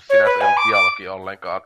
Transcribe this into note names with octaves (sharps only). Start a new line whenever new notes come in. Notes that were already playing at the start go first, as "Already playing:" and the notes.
C#5
B4
G#5
D6
D6